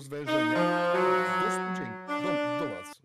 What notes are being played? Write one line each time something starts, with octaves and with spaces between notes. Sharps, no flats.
D#4
F3
F#3
D4